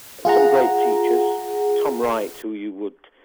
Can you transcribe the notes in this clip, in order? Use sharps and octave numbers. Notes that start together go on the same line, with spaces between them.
F4 G#4 F#5 A#5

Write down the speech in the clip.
some great teachers. Tom Wright, who you would